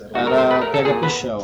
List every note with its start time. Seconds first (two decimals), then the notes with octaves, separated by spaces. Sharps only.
0.15 D#3 F#4
0.27 A#4
0.33 A3
0.38 C5
0.50 A3 B4
0.62 A#4
0.68 F#3
0.74 A4
0.85 A#2 G#4
1.03 B3 B4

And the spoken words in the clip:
o Era PHP Shell.